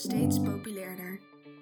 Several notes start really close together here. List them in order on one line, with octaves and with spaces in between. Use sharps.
G3 B3 C4 D3 G2